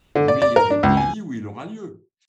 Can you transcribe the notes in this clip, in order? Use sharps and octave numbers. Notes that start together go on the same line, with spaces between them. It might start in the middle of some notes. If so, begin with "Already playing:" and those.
D3
D5
D5
A#4
D4
C#2
G#5